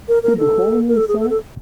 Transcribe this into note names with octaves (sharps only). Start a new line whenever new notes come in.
A#4
A#4
A4
A#4
A4
G#4
A4
A4